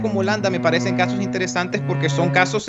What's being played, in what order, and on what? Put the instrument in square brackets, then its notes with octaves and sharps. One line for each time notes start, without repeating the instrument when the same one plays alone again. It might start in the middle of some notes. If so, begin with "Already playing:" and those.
Already playing: [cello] A2
B2
C#3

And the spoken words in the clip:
como Holanda me parecen casos interesantes porque son casos